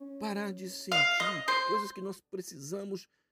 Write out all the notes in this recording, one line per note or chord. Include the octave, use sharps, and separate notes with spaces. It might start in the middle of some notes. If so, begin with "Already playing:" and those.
Already playing: C#4
F5
D#5
C5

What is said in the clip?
parar de sentir, coisas que nós precisamos